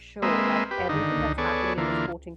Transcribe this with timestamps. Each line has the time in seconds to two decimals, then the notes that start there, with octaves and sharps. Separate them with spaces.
0.22 G#3 A#3 C4 B4 D#5 E5
0.71 G4 B4
0.89 D3 D#3 D#4
1.38 B3 G#4 A4 C#5 D5
1.78 D3 E3 A#3 F4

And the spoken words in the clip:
sure that everything that's happening in the sporting